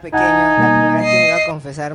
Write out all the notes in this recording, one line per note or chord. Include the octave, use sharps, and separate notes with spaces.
C2 D#4 F#5 G#5 A5
B2 G3 A#3
D#5 C7